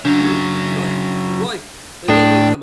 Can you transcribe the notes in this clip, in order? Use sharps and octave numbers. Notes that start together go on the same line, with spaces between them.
C#3 F#3 D4
D#2 A2 D4 A4 G5